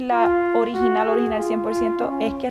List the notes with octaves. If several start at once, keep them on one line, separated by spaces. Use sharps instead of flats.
F4
F#4
G#4
F4
F4
C#4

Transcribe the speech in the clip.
la original, original 100%, es que